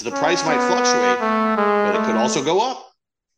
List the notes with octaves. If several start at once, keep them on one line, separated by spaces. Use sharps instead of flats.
C#4
B3
A3
G#3
A3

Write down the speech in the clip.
The price might fluctuate, but it could also go up.